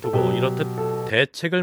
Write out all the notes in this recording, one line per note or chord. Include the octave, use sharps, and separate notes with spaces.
A4
B2 F#3 G4
A4